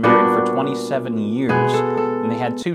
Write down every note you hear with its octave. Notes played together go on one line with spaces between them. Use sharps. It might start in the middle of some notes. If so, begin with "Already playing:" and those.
A#2 G3 B3 D4 F#4
B2 G#3 B3 G#4
A4
A4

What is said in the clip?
married for 27 years, and they had two